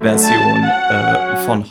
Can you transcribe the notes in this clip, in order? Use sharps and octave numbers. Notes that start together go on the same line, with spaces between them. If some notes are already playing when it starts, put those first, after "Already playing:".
Already playing: D3 F#3 A3
A5
F#3 C#4 F#5